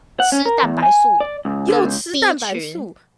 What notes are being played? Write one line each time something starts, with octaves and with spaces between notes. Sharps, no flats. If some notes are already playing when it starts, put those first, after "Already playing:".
F#5
C#4
A#4
E2
G#5
D5
C#2
D3
C#2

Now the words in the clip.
吃蛋白素，又吃蛋白素